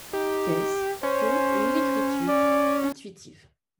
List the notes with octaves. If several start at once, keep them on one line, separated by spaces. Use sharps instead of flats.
D#4 G4
C#4 C5
D5